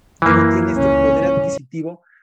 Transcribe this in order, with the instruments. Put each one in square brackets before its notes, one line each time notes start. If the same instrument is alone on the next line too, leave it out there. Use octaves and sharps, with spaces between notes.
[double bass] F#2 [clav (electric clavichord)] E3 A#3
[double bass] C#2 C#4